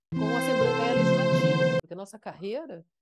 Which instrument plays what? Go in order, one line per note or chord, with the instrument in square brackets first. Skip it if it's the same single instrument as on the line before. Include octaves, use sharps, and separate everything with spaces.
[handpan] E3 C4 [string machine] C5
[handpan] C3 A4
C#3 F3 A3
D#3 E3 B3